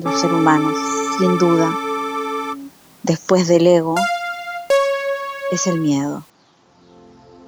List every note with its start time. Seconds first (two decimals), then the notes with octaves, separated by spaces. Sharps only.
0.06 C#4 A4 D6
3.96 F5
4.70 C#5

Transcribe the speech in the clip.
de un ser humano, sin duda, después del ego, es el miedo.